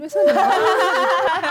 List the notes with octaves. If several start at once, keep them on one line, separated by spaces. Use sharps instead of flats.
D5
G5
A4
C5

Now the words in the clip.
회사네요.